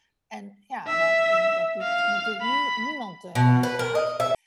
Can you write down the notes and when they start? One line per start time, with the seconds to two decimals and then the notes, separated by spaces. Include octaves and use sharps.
0.87 E5
1.82 F5
2.42 B5
3.35 B2
3.63 B4
3.79 A#4
3.95 D#5
4.20 E5